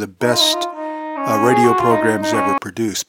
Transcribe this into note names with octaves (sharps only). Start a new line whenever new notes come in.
D#4
F4
D#4
F4
D#4
C#4
G#4
F#4
F4
D#4
D#4
D#4
C#4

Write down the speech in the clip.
the best uh, radio programs ever produced.